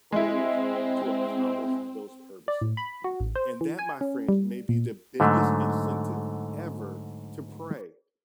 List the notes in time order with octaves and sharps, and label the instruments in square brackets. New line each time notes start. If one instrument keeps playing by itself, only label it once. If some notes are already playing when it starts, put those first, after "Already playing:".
[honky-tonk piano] G#3 E4 [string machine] C4
[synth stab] D5
A2
B5
F#4
A1
C5
E3
G#5
C#4
G3
A#2
[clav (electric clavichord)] G#2 D3 F#3 A3